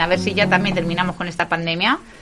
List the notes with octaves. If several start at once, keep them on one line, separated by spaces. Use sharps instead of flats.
G2 F#3 C4 F#4
D3 F#3 A3 E4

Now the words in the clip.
A ver si ya también terminamos con esta pandemia